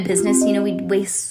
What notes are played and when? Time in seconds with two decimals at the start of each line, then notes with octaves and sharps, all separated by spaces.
0.12 G4
0.19 F4
0.27 C4
0.34 G4
0.41 D#5